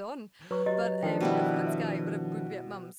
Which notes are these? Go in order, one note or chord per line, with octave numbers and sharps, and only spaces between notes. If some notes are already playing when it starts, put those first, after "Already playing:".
F#3 B4 C#6
F#3 G4 D#5
D#3 F3 D4 G5
B2 G3 E4
E5